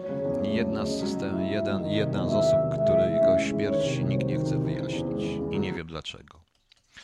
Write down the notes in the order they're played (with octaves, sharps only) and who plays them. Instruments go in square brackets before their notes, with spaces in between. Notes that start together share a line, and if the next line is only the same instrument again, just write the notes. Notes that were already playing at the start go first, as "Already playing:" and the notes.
Already playing: [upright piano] F#3 [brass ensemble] C#5
[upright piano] C#3
E2
A3
F#3
C#3
[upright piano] C#4 [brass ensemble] D#5
[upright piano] F#3
A2
[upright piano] E4 [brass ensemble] E5
[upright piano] C#4
F#3
[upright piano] D#3 [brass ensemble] D#5
[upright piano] C3
E2
[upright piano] F#3 [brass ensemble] E5
[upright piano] D#3
C3
[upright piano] G#3 [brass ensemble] E5
[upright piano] E3
A2
C#4
G#3
E3
[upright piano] D#3 [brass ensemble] C#5
[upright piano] C3
C2
[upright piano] F#3 [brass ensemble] C5
[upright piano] D#3
C3
E3
C#3
E2
G#3
E3
C#3
F#3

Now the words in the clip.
jedna z system, jeden, jedna z osób, której jego śmierć nikt nie chce wyjaśnić. I nie wiem dlaczego.